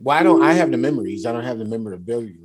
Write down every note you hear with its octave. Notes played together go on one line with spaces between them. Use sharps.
E4 G4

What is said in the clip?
Well, I don't. I have the memories. I don't have the memorabilia.